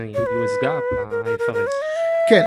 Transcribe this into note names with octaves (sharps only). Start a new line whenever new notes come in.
C#5
B4
A#4
A#4
A#4
A#4
C#5
D#5
E5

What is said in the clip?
ה-US GAAP ל-IFRS? כן,